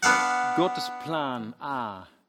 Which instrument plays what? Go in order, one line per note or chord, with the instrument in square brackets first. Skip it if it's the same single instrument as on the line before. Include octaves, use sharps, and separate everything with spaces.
[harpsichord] B3 D4 F5 F#5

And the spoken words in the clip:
Gottes Plan A